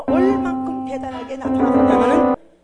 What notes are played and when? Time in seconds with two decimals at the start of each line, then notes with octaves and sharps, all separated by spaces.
0.08 C4
0.30 C4
1.45 C4
1.60 B3 C#4
1.74 C4 D4
1.90 B3
2.13 C4 D4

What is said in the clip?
얼만큼 대단하게 나타났었냐면은